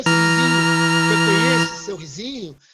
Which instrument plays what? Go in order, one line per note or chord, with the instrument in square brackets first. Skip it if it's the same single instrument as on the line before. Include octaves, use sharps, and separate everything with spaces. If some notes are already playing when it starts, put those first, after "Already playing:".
[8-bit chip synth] E3 A#5 F6